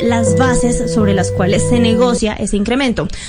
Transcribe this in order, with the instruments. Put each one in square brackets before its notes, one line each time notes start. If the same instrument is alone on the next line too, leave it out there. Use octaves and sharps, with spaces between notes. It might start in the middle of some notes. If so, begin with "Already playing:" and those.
Already playing: [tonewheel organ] C5
G2
E3 B4
E3
E3
E3
G2 B4
G2
D#3
G2
F#3
F#3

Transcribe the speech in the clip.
las bases sobre las cuales se negocia ese incremento.